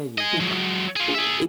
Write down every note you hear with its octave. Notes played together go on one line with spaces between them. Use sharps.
D#5 G#5
F#3 G#3
F4 G#4
G#4 E5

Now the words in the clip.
à vivre ou pas. Et